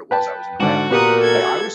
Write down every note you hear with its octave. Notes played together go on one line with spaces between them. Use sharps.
B4 G5 A5
G#2 D3 F#4 D5
A#2 B3 F4 G4 A#4 F#5 D#6
A4 G#6